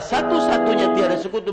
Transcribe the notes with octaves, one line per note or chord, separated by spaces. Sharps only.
G2 E3 B3 F4 G#4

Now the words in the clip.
satu-satunya tiada sekutu